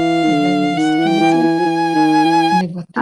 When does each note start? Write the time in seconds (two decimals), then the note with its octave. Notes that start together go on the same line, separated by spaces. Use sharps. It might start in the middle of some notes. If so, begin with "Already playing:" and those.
Already playing: E3 F5
0.23 D#3
0.32 D3
0.77 D#3 F#5
0.98 E3
1.06 G5
1.20 E3
1.35 G#5
1.43 E3
1.59 F3
1.65 E3
1.95 D#3
2.25 E3